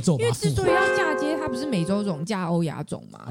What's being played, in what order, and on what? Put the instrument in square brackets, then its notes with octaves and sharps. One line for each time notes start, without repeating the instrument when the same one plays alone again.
[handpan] F#4 G#4 C5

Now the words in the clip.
因为之所以要嫁接，它不是美洲种嫁欧亚种嘛？